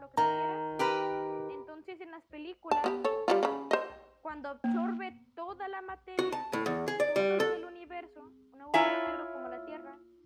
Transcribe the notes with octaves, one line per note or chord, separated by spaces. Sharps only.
D#3 A#5
G4 A#4 B4
A5
B3 F#4 G4
A4 C#5
G3 E4 F4
C#3 B5
C5 D#5
A#3
F#4
A5
A2
E2
G#4
D5
G3
A4
E4 F4 C#5 E5 G#5 A#5